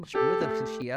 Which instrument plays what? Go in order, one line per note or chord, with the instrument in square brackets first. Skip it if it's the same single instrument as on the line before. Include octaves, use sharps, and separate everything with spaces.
[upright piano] G4 [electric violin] A4
[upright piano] A3